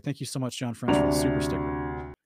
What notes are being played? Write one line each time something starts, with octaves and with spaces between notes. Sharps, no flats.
D2 C3 D4 A#5 F7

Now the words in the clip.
Thank you so much, John French, for the super sticker.